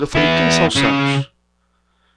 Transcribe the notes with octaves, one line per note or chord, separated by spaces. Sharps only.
B3 E4
C#3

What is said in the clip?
Eu falei: quem são os santos?